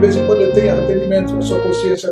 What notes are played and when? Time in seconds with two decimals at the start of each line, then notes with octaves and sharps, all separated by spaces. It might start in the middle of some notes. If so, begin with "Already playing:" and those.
Already playing: F#1 F#2 D#3 A#3
0.15 C5
0.48 C2 C3 D#3 A3
1.15 A1 A2 A3 C#4
1.49 A#4